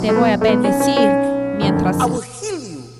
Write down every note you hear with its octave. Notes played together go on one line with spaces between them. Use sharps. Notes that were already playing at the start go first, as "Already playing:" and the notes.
Already playing: B1 B2
A3
B3
A3
B3
C#4
C#4
C#4
F#1 F2 D3